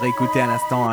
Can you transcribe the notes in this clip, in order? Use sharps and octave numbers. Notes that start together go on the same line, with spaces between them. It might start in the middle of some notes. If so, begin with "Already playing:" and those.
Already playing: C#5 B5
D#4
D#4
F#4